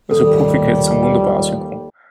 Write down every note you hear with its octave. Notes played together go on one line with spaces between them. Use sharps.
D#2 F3 G3 A4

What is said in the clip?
Also Pull-Requests sind wunderbar asynchron.